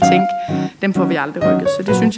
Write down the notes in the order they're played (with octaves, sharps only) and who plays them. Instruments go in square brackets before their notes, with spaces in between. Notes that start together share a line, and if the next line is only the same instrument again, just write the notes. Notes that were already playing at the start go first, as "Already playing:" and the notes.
[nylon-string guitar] D#3 F#3 C#4 [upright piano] F5
[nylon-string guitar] D#3 F#3 C#4
D#3 F#3 C#4
[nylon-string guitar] D#3 F#3 C#4 [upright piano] D#5
[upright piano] C#5
[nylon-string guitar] A#2 F#3 B3 [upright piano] B4